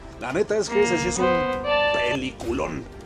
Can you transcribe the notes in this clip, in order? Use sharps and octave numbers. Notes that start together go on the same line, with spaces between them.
A#3
B3 C5
D5 A5